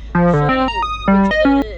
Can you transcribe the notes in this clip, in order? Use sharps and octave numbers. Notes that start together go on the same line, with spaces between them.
F3
D3
C4
A#5
D#6
G3
D#5
C#4